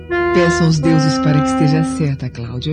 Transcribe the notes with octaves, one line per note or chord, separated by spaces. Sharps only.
F4
C4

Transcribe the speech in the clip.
Peço aos deuses para que esteja certa, Cláudia.